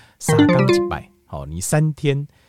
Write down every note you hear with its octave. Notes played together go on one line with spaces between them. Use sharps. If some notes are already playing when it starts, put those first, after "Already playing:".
D#3
D4
F3
G3
F4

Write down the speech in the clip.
三工一摆，好，你三天